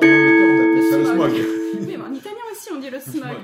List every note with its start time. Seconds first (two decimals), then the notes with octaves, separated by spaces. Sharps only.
0.02 E4 A4 G#6 C#7